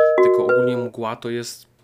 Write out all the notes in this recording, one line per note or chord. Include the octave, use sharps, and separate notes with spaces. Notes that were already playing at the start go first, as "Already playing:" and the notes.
Already playing: A#4 D#5
F#4
B4